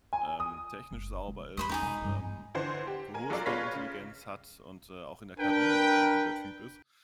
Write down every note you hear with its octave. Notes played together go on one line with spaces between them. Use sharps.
G#5
D#6
F#1
F1
E2 B5 C6 D#6
D#4 G4 G#4
B2
G2 C#4
D3 E3 C5 F#5
G4
A#4 G#5
F#3 G#3 F4 A4 A#4 D5
G#3 F4 B4 C#5 A#6 B6
C#3
D4 A#4 B4 G5